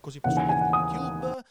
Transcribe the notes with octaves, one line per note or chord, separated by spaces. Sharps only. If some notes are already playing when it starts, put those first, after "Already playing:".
D#2 C#3 E3 F#5
G#5
G#5
F#5
D#6